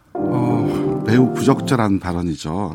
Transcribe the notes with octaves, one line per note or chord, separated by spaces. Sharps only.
G2 D#3 G3 D4 F4
D3 G3 C4 F4
C3 D#3 G3
D#3 A#3 F4
A2 F3 C4